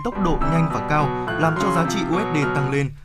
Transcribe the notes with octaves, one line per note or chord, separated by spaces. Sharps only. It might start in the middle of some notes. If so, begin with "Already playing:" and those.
Already playing: C6
B2 G3
C3 E3 G3 E6
D#6
B2 G3 E6
B2 F#3
A2 F3 F#6
F6
C#3 F#3 C6
C6
E6
C3 F3
B2 F#3
B2 F#3 F6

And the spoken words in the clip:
tốc độ nhanh và cao, làm cho giá trị USD tăng lên,